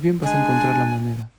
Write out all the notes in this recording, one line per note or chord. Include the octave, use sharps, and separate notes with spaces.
G#3 D4 G#5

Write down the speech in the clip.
bien vas a encontrar la manera.